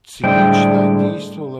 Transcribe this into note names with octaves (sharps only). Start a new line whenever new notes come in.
A2 D3 G3 G#3 C5 G5